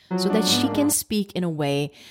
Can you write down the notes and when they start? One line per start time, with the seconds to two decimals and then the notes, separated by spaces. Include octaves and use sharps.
0.11 F3 F#3
0.30 D4
0.47 G#2
0.53 B3
0.64 A#3 D4
0.74 G#3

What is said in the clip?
so that she can speak in a way